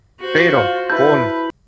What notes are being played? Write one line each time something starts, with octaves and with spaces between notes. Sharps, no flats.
F#4 C5
F4
E4 A4 B4 G6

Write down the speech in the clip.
pero con